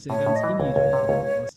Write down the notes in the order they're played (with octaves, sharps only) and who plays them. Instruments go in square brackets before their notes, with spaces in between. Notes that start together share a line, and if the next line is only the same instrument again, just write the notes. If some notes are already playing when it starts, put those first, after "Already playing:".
[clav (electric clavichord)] A2 [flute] C#5
[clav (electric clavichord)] A2
[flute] D#5
[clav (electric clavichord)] E3
[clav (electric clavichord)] C#2 [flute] C#5
[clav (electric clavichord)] C#2
C3
C#2